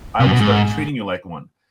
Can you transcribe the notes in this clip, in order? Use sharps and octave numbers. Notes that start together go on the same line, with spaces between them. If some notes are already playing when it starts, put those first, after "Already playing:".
C3
F#2
B2
G#2